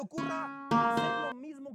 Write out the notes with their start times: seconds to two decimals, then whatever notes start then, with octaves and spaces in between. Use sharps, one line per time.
0.18 C#4
0.71 A#3
0.97 C5